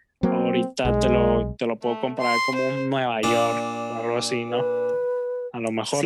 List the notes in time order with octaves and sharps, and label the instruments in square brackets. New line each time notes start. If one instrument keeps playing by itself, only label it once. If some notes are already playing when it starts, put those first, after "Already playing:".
[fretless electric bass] F#3 A#3 [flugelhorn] C4
[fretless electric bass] B1 [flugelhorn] G#3
[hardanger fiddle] A3
C6
C5
[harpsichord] A#2 D4
[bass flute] B4